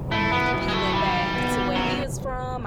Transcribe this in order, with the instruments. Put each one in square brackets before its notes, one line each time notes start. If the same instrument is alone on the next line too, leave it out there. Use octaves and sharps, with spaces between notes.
[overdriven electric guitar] A3 [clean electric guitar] E4
[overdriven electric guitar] B3
[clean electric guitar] F#3
[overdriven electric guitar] G#3
A3
[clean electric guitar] D#3 [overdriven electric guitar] G3
[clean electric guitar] B3
[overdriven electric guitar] F#3 [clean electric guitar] C#4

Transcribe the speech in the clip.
Mm. He went back to where he was from.